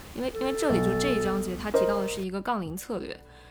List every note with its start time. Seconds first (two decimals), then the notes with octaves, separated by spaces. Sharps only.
0.34 A4
0.70 B1
1.74 A#4 C5 D#5